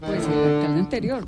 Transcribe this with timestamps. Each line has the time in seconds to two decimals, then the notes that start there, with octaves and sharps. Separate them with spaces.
0.02 D#3
0.13 A2
0.24 D3